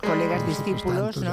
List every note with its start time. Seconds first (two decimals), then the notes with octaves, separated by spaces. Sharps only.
0.03 G3 G#3